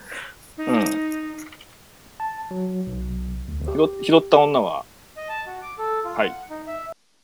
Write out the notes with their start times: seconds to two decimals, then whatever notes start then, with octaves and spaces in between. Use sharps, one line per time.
0.57 D#4
2.20 A5
2.51 F#3
2.87 B1
3.48 D2
3.68 G4
5.17 D#5
5.29 A5
5.47 F#4
5.62 D6
5.79 A4
6.05 F4
6.19 F#5
6.50 D#4
6.67 E5